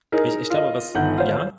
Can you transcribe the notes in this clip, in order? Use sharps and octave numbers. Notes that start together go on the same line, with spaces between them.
D#4 G#4 A#4
F4 D#5
G1 D#3 F#5 G6
F4 C5